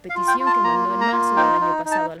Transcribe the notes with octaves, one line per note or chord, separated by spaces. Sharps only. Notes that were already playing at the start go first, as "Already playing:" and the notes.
F5
F4
G5
F4
A5
A#3 A#5
A#3
A#5
F4
D#4 G5
D#4
D#4
A5